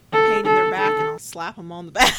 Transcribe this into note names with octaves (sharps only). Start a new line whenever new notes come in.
A4
A4
A4